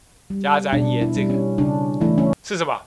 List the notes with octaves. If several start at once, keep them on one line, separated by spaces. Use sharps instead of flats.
G3
B2 D4
E4
G3
C#4
C#3 D4
E3 A3 E4
C#4